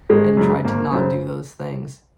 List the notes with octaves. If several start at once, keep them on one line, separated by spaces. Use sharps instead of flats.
G#1 G#3
F#2 C#3
G#1 A#3
F#2 C#3 C4